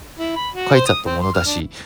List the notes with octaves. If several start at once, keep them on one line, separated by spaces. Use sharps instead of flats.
E4
B5
F#4
C5
D#6
C4
C6
F6
D4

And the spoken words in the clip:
書いちゃったものだし